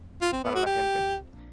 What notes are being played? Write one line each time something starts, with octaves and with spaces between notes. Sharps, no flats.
F4
C4
B3
F#4
G4